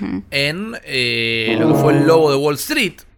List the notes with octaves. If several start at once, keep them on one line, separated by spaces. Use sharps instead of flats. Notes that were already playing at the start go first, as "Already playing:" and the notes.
A#2
A2
E3
D#3
C#3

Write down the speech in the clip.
en eh, lo que fue el lobo de Wall Street.